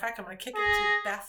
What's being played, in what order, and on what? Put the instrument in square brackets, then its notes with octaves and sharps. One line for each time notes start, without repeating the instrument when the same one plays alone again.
[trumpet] G#4 [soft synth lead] A#6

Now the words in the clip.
fact, I'm going to kick it to Beth